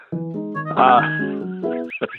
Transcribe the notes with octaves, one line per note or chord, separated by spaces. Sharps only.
E3
G#3 D#4
D#3 C#5
D#5
G#3 C#4 F#4 E5
F#5
D#3 G#5
G#3 C#4 F#4
F#3
B3 E4 G#4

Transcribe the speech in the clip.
Uh,